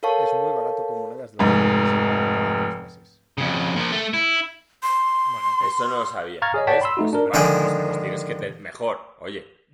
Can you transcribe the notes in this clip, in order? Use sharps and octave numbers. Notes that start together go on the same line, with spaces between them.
A4 A#4 C#5 F5 A5 C#6
F1 G#2
F2 C#3
A#2 F3
A3 A4
E4
C6
F5 A#5 C#6 F6 G#6 A6
G#4 C#5 D#5
C#5 D5 F#5 G5 A5 B6
B5 C6 E6
A3 D#4 F#4
D4 A#4
D3 D#3 F3 G#3 G#4 G5